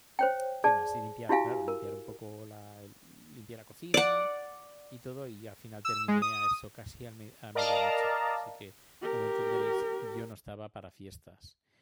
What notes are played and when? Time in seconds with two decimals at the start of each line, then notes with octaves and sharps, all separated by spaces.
0.19 C5 C#5 G5
0.64 G#4 D5 A5
1.29 E4 F#4 G4 E5 F5 G#5
1.68 A#4
3.94 D5 F#5
5.85 E6
6.08 G#3
6.22 D#6
7.55 A#4 D5 D#5 F5 A5 A#5
9.02 G4 A#4